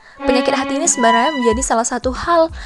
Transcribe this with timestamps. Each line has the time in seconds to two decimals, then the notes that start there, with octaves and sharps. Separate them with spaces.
0.21 C#4
0.97 B5